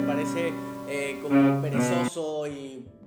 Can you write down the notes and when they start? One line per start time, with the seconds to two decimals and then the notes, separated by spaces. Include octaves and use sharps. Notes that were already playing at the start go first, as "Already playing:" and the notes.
Already playing: B2 G3 C#4
1.30 C#3
1.75 B2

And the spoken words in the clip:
parece eh, como perezoso y